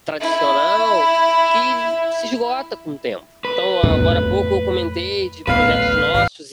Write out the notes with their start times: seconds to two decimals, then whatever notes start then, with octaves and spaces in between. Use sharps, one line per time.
0.21 E4 E5
3.45 B4
3.83 F2 A2 B3
5.47 D1 A1 B3 B4 F5
6.14 G#1 E3 F5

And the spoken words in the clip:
tradicional que se esgota com o tempo. Então, agora há pouco eu comentei de projetos nossos